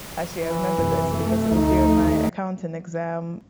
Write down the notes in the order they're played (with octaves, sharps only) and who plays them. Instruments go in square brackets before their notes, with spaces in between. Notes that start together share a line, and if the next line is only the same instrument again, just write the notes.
[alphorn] E3
[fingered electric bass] F#2 C3
[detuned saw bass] A3
[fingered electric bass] D2 [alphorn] D#4
[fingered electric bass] D#2